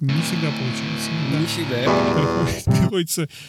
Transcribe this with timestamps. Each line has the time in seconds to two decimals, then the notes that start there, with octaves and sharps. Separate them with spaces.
0.09 D2 A2
1.86 E2 B2 E3 G3
2.67 A2 C3 G3